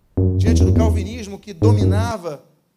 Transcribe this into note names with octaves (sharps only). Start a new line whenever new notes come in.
F#2
E2
F#2
E2
G#2
F#2